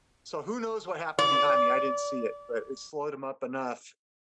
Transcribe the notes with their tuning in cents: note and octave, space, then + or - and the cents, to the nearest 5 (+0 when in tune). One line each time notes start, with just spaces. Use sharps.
D5 -25